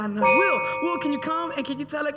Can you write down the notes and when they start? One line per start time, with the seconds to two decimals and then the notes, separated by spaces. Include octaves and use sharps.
0.21 C5 A#5 D6 C#7 D#7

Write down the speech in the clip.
on. Will, Will, can you come and can you tell it?